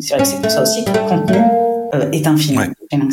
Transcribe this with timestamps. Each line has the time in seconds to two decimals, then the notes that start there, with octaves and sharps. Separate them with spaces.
0.19 C#4
0.43 A3
0.86 G3
0.94 A3
1.28 A3
1.33 A#3